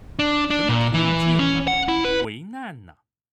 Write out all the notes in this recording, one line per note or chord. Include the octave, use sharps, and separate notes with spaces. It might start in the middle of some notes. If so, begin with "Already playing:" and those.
D4
D4
A#2
E3
C#4
F#5
E4
B4